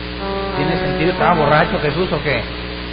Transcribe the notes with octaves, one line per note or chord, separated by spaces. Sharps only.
G3
F#3
A3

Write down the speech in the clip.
¿Tiene sentido? ¿Estaba borracho Jesús o qué?